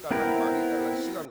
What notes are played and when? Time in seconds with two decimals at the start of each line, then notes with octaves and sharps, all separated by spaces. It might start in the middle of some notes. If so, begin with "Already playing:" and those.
0.11 B3 C4 E4 A#4